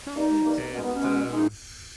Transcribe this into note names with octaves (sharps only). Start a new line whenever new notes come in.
G2 D#3 G3 A#3 D#4
G2 D#3 G3 A#3
B2 G#3 C#4
B3
C#4
B2 G#3
E3 G#3 D#4